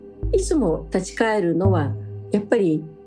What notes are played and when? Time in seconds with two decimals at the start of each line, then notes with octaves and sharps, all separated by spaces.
0.23 G#1
1.65 G#2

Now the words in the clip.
いつも立ち返るのはやっぱり